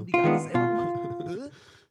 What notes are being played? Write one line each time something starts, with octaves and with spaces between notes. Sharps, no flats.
F4
D#3 G#3 B3 D4
B2 F4